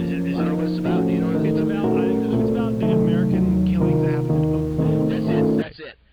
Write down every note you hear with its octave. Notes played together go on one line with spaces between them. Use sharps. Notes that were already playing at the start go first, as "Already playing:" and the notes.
Already playing: F#2 F3 A#3 C#4
F3 A#3 D#4
A2 F3 A3 C#4 F#4
D#3 A3 D#4 A#4
A#2 A3 C#4 F#4 A#4
C2 A#2 A3 C4
C3 D#3 F#3 A3 D#4
D#2 D#3 F#3
C3 D#3 A#3 F4 A#4
D#2 D#3 A#3
D#3 A3 C4
D#3 A3 C#4 F4